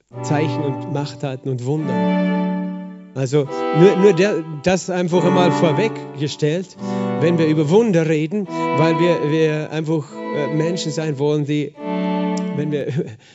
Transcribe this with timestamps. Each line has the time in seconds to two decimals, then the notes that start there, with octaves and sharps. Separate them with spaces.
0.14 B2 G3 D4
1.80 F#3 A3 D4 A4 D5
3.46 B3 E4 G4 B4
5.12 C#3 G3 D4 F#4 A4
6.79 B2 G3 B3 D4 F#4
8.46 E3 B3 E4 B4
10.12 A3 E4 B4
11.78 F#3 A3 D4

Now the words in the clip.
Zeichen und Machttaten und Wundern. Also nur, nur der, das einfach einmal vorweggestellt, wenn wir über Wunder reden, weil wir, wir einfach äh, Menschen sein wollen, die, wenn wir